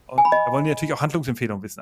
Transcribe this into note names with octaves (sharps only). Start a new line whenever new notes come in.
G#5
B5
D#5